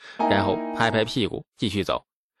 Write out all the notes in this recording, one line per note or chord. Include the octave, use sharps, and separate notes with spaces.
A#3 D#4 E4 G5 G#5 A#5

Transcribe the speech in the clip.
然后拍拍屁股继续走。